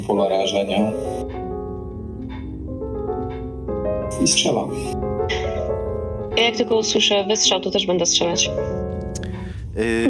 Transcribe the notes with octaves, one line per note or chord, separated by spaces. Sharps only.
F#3 A4 C#5
A3 C#5 E5
A3 C5 D#5
A4 C#5
C4 G#4 C5
F#4 A4
C4 G#4
F#4
F#3
G#4
F#3
A2
C4
D#3
C4 C5
A4
A3 G#4
F#4 A4
C3
C4
C2 G#4 C5
C5 D#5
C3
C5 D#5
C#2
C3
C3 G#4
F#4
G#3
G#4 C5
G#3 F#4 A4
F#4 A4
G#3 C#5 E5
C5 D#5
G#3 A4 C#5
G#4 C5
G#3
G#3 G#4 C5
F#4 A4
A2 G#4
F#4
A2 G#4
A2
A3 F#4
C4 G#4
A3
E3
C#2 F#4 A4
A4 C#5
C#3 C5 D#5
A4 C#5
F#3
C#2
F#3